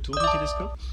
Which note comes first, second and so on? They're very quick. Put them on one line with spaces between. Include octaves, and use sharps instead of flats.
D#6 D5 D6 E5 A5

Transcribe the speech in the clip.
tour du télescope,